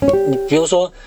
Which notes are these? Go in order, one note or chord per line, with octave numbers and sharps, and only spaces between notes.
C#4
C#5
G4